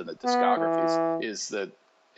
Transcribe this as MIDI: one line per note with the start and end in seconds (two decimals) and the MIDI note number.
0.24 0.54 59
0.57 1.18 52